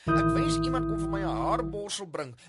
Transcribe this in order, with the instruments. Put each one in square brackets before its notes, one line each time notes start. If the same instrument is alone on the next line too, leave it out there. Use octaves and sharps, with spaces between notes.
[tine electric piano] A1 D#3 E4 D#6 G6